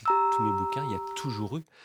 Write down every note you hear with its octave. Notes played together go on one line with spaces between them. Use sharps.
G4 A#5 E6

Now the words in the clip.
mes bouquins, il y a toujours eu